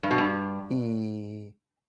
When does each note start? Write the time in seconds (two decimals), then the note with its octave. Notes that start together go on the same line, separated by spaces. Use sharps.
0.03 G2
0.11 B2
0.18 G2